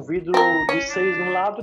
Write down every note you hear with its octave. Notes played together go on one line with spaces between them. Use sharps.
C4 A#4 A#5
C#4 C#5
D4